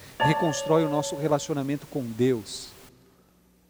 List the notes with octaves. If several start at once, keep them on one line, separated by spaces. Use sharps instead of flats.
C#5 D5 A5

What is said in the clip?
reconstrói o nosso relacionamento com Deus